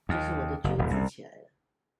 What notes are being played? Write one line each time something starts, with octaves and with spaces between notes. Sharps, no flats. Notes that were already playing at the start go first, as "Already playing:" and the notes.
D#2
F#1
D#1
C2